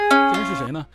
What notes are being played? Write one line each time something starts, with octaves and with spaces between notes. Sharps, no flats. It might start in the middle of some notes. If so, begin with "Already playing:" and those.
Already playing: G#4
C#4
F4